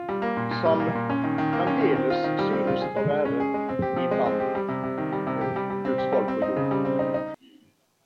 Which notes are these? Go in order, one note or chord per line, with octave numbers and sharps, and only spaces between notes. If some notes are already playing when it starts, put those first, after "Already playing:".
Already playing: F4
G3
A#3
A#2
A#2
G3
A#3
A#2
C#4
D#3
D#3
A#3
C#4
D#3
C4
F4
D#3
G3
C4
F4
G#4
G#3
G#3
C#4
G#4
G#3
C4
G4
F3
G#3
C4
G4
G3
C3
C3
D#3
G3
C3
G4
G3
G3
C4
G4
G3
C4
D#4
C#3
G3
C4
D#4
D#4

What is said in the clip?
som fremdeles synes å være iblant uh, Guds folk på jord.